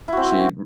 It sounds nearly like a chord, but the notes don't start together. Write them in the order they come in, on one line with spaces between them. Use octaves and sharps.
E4 F#4 C4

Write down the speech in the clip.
she